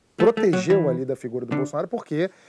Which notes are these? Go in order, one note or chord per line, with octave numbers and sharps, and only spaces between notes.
A3
A3
F#3
E3
D3